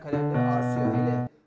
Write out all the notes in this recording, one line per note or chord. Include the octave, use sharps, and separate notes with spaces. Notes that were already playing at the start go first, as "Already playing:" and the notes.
D3
B2
B2
A2
B2